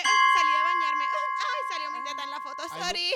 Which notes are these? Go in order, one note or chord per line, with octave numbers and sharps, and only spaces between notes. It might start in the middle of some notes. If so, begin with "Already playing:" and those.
C6 C#6 G#6 C7 F#7